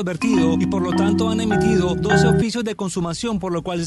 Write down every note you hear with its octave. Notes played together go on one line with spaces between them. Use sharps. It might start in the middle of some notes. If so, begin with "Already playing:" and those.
C4
F#2 F#3 D#4
F#2 F#3 E4
D#2 D#3 F#3 F#4
D#2 D#3 F#3 G4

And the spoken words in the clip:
advertido y por lo tanto han emitido 12 oficios de consumación, por lo cual se